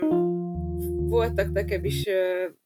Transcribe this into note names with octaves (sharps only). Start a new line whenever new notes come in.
D#4
F3 F4
D#2
D#2
D#2
C#3